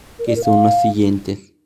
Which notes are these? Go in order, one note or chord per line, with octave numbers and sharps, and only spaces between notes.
A#4
D5
A#4
F5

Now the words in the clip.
que son los siguientes.